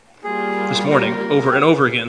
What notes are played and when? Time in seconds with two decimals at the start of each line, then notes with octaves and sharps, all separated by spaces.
0.24 G3 A#3 F4 G#4
0.90 A#4
1.51 G4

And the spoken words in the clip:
this morning over and over again.